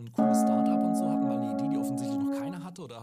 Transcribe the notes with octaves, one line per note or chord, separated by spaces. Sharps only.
A3 C#4 D#5 F#5